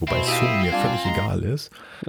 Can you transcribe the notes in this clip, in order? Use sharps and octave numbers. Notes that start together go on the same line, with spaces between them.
B2 C4 E4 C5
E4 F4 G4 E5 D#6
G3 D4 F4 G#5
G#3 A#5 C6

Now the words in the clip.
Wobei Sung mir völlig egal ist.